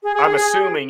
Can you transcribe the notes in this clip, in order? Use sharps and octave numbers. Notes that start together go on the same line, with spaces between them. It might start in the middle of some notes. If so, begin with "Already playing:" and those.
G#4
G#4
G#4